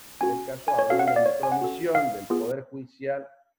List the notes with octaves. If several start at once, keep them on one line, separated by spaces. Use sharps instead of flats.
C#4 F#4 A4 G#5
G#5
C#5
C#4 F#4 A4 F5
F#5
F5
D5
C#5
G#5
F#5
C#4 F#4 A4
F5
B3 F4 G#4